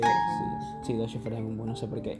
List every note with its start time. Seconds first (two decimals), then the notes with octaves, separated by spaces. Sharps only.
0.02 G#5 A#5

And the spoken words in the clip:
choferes en un sí, bus. sí, dos choferes en un bus, no sé por qué.